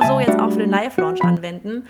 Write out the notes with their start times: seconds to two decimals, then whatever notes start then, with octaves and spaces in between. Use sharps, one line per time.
0.01 C#2 F3 E5 G#5 A5
0.27 G3 A3 D4 F#4
0.98 F#4
1.21 F3 B5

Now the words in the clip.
so jetzt auch für den Live-Launch anwenden.